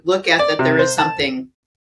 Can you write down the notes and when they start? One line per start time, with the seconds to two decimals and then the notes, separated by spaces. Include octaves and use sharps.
0.39 D5
0.59 C3
0.79 C5
0.98 A5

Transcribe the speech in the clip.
look at that there is something